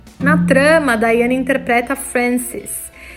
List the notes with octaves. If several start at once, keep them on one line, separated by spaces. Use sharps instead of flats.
G1 F3